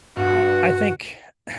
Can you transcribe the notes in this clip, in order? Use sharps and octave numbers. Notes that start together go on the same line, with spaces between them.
G2 F#4